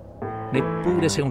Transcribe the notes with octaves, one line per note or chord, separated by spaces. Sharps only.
A2
E3 A3 E4
G2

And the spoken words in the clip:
neppure se un